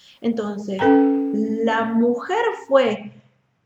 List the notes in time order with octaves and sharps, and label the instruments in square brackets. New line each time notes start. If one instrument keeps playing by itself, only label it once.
[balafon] C#4 A4 B4 G5 A#5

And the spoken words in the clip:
Entonces, la mujer fue